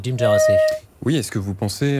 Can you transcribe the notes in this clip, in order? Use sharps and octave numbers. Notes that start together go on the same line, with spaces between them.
D#5